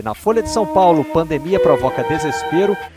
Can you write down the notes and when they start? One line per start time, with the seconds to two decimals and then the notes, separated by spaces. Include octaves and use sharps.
0.30 D#4
1.52 F#4 B4
1.90 A#4 G5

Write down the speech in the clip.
Na Folha de São Paulo, pandemia provoca desespero